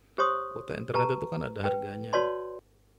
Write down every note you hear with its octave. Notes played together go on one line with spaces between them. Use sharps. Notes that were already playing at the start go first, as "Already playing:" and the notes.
G4 C5 C#5 C6 D#6
G4 B4 A5 A#5
B4 G5
F#4 B4 C#5 D5 A5 C6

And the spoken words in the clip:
kuota internet itu kan ada harganya